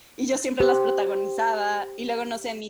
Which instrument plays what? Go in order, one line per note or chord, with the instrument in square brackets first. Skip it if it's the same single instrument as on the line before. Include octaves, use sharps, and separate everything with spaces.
[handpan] G4 C5